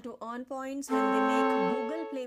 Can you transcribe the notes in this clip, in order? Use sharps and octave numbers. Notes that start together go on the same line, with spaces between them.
C4 A4 C#5